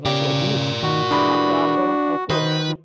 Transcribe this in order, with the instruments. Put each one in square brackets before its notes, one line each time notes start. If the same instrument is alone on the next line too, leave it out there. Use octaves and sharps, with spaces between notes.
[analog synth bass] C#3 [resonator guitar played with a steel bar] G4 [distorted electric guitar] A#4 D5
[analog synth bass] D#3 [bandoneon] F#4
[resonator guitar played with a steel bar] E3 G3 G#3 [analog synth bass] D4
[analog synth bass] D#3 [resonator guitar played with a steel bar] F#4 C5 D#5 [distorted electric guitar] B4